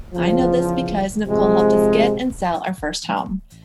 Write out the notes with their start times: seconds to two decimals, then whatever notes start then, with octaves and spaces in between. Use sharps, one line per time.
0.14 E2 C#3 F3
1.26 C3 F3 G#3 C4